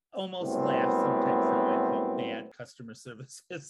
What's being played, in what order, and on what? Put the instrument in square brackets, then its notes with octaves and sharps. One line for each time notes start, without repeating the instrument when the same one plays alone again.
[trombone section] F#2 A2 G3 B3 C4